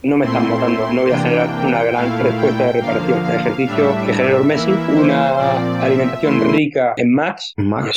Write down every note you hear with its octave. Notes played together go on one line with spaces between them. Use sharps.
A#2 A3 C4 E4 C6
C3 E3 A#3 D4 G5
A#2 A3 E4 F5
G5
D3 F3 A#3 F5
F5
A2 G3 D4 E5
E3 A#3 E4
C5
A#2 F3 C4 D5
E5
E3 A3 E4 C6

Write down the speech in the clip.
no me están matando, no voy a generar una gran respuesta de reparación. El ejercicio que genere hormesis, una alimentación rica en max, max.